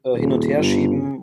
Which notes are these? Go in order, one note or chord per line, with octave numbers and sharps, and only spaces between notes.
D#1
G1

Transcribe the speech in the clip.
äh, hin und her schieben.